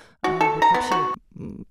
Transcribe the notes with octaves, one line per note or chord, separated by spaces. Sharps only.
F#4
A4
A#5
B3
F#4